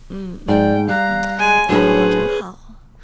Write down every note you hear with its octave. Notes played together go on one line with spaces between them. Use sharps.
G#2 D5 G5
G3 F5 A#5 F#6
G#3 G#5
A2 F#3 C#4 D4 G#4 B4 C5